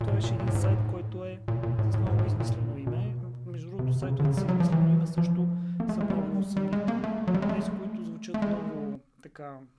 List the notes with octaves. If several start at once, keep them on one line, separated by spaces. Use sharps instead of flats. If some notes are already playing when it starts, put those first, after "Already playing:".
A#2
A2
A#2
A#2
A2
G#2
A2
A#2
A#2
A2
A2
G#2
A2
A#2
B2
C3
C#3
D3
C#3
G3
F#3
F3
E3
F3
A#3
A3
G#3
G3
G3
G#3
A#3
A3
F#3
G3
G#3
A3
A3
G#3